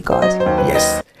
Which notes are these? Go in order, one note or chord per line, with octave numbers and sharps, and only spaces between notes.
C5
F#3 D#5
C5
D#2
B4
D#3 D#5